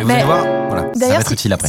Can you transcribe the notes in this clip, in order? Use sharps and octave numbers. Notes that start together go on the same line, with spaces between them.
A#2 C#3 G#3 E4 G4 C#5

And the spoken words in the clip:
Mais vous allez voir, voilà, ça va D'ailleurs, être si, utile après.